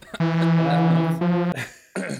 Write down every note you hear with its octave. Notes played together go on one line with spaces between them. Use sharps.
E3
F3